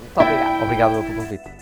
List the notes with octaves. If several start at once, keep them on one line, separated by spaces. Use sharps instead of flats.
E4 D5 E5 G5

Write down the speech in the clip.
Muito obrigada. Obrigado pelo convite.